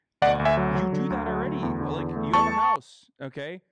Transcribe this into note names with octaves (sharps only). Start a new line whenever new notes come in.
D2 D5 F#5
D2
E5 G#5
F#3
F#3
D3
D2
F#3
D2
E2
D3
E2
A3
E2 A5 C#6